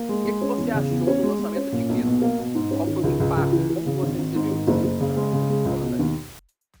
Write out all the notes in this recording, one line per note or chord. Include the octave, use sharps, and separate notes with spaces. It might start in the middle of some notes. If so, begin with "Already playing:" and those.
Already playing: A#3
G#3
G#3
C#4
E2
C#3
E2
C#4
G#3
G#3
C#4
A#2
B1
B2
A#3
B2
G#2
C#4
D#3
C#2
C#2
C#2
E3
E3
C#3
G#1
G#1
G#2
D#3
F#1
F#1
C#3
G#3
C#3
G#3
C#2
B2
D#2